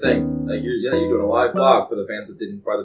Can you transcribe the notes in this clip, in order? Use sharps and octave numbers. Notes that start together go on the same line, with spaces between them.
D#2 D#3 B3 C#4
F2 D#4 B4
F#3 D5 E6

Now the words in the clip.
things. Like, you're, yeah, you're doing a live blog for the fans that didn't buy the